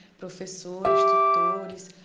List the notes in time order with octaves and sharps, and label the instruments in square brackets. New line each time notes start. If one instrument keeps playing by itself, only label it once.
[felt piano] G4 E5 [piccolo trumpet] D6